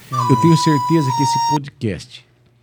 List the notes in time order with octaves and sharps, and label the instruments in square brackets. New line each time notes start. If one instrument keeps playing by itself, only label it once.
[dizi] D6
B5
A#5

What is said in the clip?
Amém. Eu tenho certeza que esse podcast,